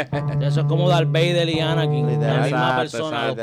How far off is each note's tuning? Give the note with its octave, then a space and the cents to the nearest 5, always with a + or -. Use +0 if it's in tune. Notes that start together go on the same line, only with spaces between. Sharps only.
D3 -20
D3 +20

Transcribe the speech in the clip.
Eso es como Darth Vader y Anakin. Literal. la misma Exacto, persona, exacto.